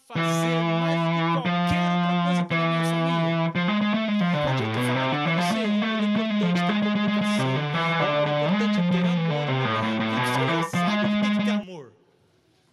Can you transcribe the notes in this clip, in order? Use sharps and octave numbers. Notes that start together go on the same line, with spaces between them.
E3
F3
E3
F3
G#3
G#3
A3
G#3
F3
D3
C3
A2
B2
C3
D3
E3
F3
A3
G#3
A3
G#3
A3
G#3
F3
F3
G#3
G#3
G#3
G#3
G#3
C3
D3
E3
D3
D3
G#3
F3
F3
F3
E3
D3
C3
A2
A2
A2
B2
C3
E3
F3
G#3
G#3
G#3
G#3